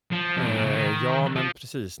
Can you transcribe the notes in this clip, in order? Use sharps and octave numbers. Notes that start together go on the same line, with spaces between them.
F3
F2
G#2
A#2
C#3
D#3
F3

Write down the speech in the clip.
Eh, ja, men precis.